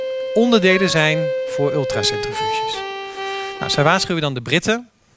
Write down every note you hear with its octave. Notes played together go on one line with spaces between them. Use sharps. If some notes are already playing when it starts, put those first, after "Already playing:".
Already playing: C5
C#5
C5
C5
G#4
A4
G4
G4
G4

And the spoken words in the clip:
onderdelen zijn voor ultracentrifuges. Nou, zij waarschuwen dan de Britten